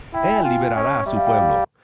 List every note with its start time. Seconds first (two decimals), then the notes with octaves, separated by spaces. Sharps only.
0.14 E4 G5
0.24 G5
0.34 G#5
0.44 F4
0.76 C#4
1.06 G3 E5
1.17 F5
1.27 G5
1.37 F5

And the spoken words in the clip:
Él liberará a su pueblo.